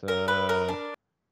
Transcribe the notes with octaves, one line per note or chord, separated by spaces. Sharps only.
A#4
B4
A#4
D4